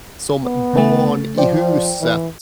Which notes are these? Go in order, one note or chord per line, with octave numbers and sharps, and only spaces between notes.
B3
C#3 A3
F3 C5 D5 G5
E3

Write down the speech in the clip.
som barn i huset